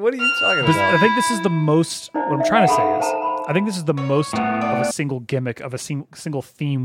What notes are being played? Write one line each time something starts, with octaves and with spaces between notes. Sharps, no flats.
F6
E4
D#4 E4 C5 D5
E5
E5 F#5 G5 A#5
D#4 G#4 A4 F5 B5 C#6
A4 C5 G5 A5 A#5
B5
C#5
A2 B3
D5